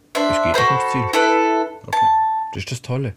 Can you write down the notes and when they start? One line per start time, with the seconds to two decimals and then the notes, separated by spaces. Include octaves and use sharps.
0.15 D4 C5 E5
0.54 F#4 A4 C5 B5
1.13 E4 A4 B4
1.93 A5